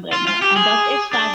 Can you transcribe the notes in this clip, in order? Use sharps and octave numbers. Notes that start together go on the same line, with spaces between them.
F4
F4
G4
G#4
D4